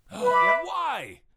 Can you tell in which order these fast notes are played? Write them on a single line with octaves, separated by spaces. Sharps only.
B4 B5 E5 D6